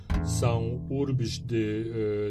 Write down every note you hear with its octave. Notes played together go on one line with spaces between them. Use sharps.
E2 D3